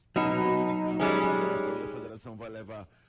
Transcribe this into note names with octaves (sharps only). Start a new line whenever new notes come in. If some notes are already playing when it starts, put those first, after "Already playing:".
B2 F#3 D#4
G3 G#3 C#4